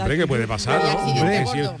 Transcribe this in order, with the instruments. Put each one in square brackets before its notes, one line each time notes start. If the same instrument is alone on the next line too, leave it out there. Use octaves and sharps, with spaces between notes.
[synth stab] A4 A#4 D#5 [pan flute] G5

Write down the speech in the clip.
Hombre, que puede pasar, Y ¿no? accidente Hombre,